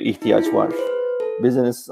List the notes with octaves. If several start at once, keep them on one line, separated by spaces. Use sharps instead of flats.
D#4
E4
F4
G#4
B4
C5
B4
A4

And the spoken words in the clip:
ihtiyaç var. Business